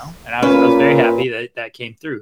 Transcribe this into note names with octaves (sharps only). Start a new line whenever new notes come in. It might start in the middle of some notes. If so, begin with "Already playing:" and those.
A#2 C#4 B4